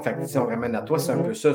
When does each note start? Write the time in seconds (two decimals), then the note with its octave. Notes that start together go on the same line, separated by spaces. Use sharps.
0.11 C#3 E3
0.29 A#2 D3
0.48 C#3
0.58 F2
0.68 G2
0.78 A2
0.87 C#3
1.00 F3
1.07 C#3 E3
1.18 F3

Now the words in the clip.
Fait si on ramène à toi, c'est un peu ça.